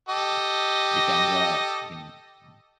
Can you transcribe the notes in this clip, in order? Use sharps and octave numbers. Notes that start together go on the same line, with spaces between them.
G4 A4 D#5